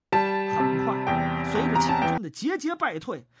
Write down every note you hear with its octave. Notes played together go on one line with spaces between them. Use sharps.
G3 A5
C3
E2 G5
E2
A#5
A5
E3 G5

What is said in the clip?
很快，随着清军的节节败退，